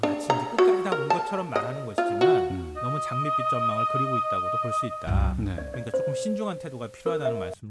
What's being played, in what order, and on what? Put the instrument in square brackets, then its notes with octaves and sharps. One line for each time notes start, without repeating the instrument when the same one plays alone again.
[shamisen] D4
A#5
F#4
A#4
A5
D#5
F4
F#4
[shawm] D#5
[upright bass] C2 F#2
[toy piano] D5
D5
C5
A#4
E5